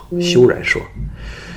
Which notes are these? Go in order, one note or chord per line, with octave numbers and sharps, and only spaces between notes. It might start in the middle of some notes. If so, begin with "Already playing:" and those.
F3